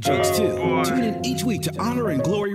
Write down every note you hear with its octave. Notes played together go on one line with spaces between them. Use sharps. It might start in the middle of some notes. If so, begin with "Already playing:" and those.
F#2 C#3 F#3 C#4 F5
D#5
C5
C#3 F3 C4 F#4
F5
F5
F#2 D#3 F#3 F5
F#2 D#3 A#3 C#4
D#5
C#5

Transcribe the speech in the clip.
jokes too. Oh, Tune in each week to Honor and Glory